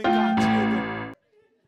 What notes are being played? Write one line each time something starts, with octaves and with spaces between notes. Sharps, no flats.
A3 F4 G5
A1